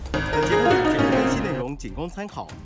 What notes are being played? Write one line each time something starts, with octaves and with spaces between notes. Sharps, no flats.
G#1
A#4
G#1
G#4
F4
A#1 F#4
D#4
A#2 C#4
C4
C#3